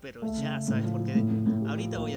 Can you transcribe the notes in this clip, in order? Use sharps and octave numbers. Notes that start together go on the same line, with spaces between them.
A3
C#3
C#3
A2
F3
F3
A2
A2
A2
G4
F3
A#3